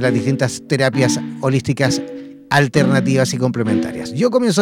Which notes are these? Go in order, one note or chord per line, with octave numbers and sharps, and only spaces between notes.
D3 A#3 C#4 G4 B4
D3 A#3 D4
C#4 E4 B4 D5
F#3 A#3 D4 F#4 C#5
B3 E4 A#4 C#5